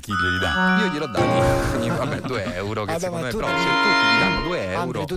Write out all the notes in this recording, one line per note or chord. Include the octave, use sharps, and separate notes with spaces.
D#6 E6 F#6
D6 G#6 F#7
F#3
D7
B2 F3 G#3 C#4 D#4 A#4 G5 C#6
C#3 E4 F4 A#4 C6